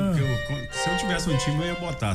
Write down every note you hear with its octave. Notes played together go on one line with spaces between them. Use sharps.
D5 A#6
G4 A#4 C5 G5 F6 A#6
B4 C5 F#5 A6
C5 F5